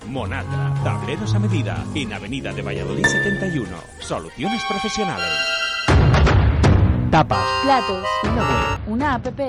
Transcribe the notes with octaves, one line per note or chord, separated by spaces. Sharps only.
F#2
C#3
G#2
A2
G1
C#2
A6
G5 C#6
E5 E6 F6 G6
B1
G4 C5 A#5 D#6 F6 G6
C5 D#5 B5
E4 D5
C#4 D4 A4 A#5 E6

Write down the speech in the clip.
Monatra, Tableros a Medida, en Avenida de Valladolid 71. Soluciones profesionales. Tapas, Platos. una web, Una app.